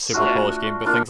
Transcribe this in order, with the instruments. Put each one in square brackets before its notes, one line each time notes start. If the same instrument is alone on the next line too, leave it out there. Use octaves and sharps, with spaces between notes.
[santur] A3 D4 F4 F#4
A#3 D4 F4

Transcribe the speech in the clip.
super yeah. polished game, but things